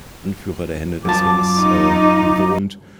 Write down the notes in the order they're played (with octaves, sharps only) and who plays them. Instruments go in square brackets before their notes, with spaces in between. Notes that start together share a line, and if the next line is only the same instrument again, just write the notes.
[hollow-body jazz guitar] F#2 A5 [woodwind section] F4 D6
[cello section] D#4